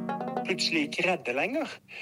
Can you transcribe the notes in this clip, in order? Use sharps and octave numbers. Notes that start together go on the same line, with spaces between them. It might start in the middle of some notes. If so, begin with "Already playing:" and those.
Already playing: D#3 F#3 A#3
C#4
B3
C4
B3